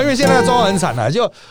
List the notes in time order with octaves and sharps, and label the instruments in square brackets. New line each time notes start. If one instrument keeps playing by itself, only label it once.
[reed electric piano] G#2 F3 [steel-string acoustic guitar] G4 A#4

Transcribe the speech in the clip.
因为现在的状况很惨啊，就。